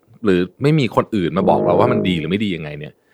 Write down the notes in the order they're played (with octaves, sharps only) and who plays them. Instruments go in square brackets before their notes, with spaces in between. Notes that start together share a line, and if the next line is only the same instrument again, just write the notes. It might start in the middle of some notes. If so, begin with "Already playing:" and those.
[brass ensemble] G#1 A2 G#3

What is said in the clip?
หรือไม่มีคนอื่นมาบอกเราว่ามันดีหรือไม่ดียังไงเนี่ย